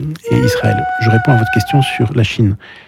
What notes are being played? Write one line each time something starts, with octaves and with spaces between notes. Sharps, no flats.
A#4
B4
F#5
G5
F#5